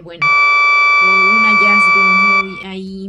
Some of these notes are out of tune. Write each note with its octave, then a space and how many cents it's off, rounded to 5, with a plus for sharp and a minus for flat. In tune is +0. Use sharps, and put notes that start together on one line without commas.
D6 -25